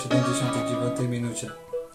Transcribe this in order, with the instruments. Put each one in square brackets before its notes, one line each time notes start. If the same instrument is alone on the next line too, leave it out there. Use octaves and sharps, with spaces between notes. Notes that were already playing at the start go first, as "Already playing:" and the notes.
[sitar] C#4 D#5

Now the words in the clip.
79 minucie.